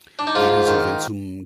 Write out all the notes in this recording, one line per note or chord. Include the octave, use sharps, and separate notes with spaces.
D4
D#4
G#2 F4
D#3